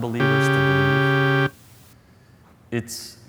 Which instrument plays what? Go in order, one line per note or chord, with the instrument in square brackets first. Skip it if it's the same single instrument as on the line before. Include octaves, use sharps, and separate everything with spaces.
[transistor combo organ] C#3 G4